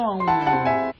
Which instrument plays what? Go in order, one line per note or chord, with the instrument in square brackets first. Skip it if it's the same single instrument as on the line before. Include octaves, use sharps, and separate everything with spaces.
[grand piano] C6
E4 F#5 A5
F#5 A5
C4
E5 G#5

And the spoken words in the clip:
um,